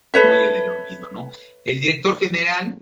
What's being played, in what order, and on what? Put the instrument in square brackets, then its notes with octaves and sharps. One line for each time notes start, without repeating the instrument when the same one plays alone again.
[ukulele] A4 B4 C#5 E5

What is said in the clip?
muy en el olvido, ¿no? El director general